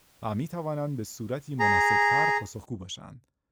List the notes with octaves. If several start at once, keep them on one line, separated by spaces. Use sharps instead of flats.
G#4 A#5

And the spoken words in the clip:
و می توانند به صورتی مناسبتر پاسخگو باشند